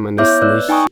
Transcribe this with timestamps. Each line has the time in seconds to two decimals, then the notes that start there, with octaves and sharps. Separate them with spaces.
0.18 B3 E4 C#5 E5 D6 G6
0.41 B4 D5 E6 F#6
0.69 D#4 G5 G#5 A#5 C#6 D#6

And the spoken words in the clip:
man das nicht